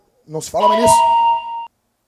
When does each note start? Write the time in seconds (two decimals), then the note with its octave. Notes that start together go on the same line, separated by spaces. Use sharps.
0.61 B5
0.71 E5
0.82 A#5